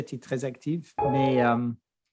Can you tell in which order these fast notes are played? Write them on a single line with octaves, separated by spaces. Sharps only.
G#5 A4 C#5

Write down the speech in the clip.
été très active. Mais